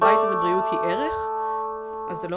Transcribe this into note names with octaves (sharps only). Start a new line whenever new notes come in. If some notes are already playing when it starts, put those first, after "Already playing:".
A3 D5